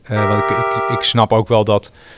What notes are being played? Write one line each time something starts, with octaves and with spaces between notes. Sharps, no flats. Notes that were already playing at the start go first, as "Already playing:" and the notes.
G4 A#4 E5